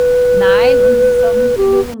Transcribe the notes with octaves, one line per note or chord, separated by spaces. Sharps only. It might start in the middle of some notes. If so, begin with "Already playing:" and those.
Already playing: B4
G4